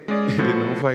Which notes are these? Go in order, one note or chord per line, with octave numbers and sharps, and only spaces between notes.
G#3 C#4 G#4 D5
A2 F3 B3 F#4 A4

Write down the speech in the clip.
ele não vai